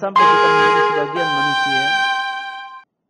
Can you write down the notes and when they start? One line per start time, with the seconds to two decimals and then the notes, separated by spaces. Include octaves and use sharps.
0.16 G#4 A#4 C6
1.16 G5